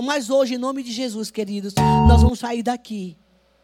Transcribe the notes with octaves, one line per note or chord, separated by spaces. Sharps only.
D2 A#5
D#2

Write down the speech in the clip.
Mas hoje, em nome de Jesus, queridos, nós vamos sair daqui.